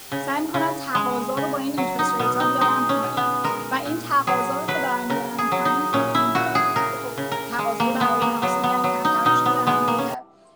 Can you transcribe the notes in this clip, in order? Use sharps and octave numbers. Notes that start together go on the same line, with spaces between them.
C#3
C#3
G#3
C#3
F#3
D#4
B2 B3
D#4
G#3 D#4
C#4
B2
B3
G#3 A#4
A#2
F#3 G#4
F#3 B4
C#3 A#4
G#4
F#3
D#4
A#2 C#4
E4
A#2 F#4
G#4
C#3 A#4
C#3
A#4
G#3
A#3
G#3 B3
A#3
F#3 B3
B3
F#3
D#4
B2 D#4
B3
G#3 B3
A#3
C#4